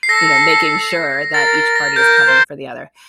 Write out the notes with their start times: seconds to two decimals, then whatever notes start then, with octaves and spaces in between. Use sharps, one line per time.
0.03 C7
0.09 A4 A#6
1.34 A#4 A6
1.55 A6
1.76 A#6
1.96 A#4 G6
2.17 G6
2.27 C5